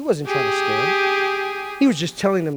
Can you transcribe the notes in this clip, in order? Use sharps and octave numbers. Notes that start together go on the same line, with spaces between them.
G4 G#4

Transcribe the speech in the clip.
wasn't trying to scare them. He was just telling them